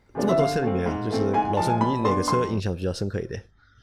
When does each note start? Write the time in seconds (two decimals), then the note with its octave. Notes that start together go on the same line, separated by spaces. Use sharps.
0.15 C3 F3 B3 D4
0.29 E5
0.40 D3 F5
0.63 A3 C4
0.86 G#2
1.10 E3 A3 C4
1.34 G#2 G#5
1.45 G#5
1.57 F3 G#3 A5
1.69 G#5
1.81 B2 B5
2.04 B3 D4 C6
2.28 F2 C6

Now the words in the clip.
这么多车里面啊，就是老陈，你哪个车印象比较深刻一点，